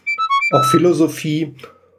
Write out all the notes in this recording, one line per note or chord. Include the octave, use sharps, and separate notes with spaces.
D7
E6
C#6
D7
E6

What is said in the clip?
auch Philosophie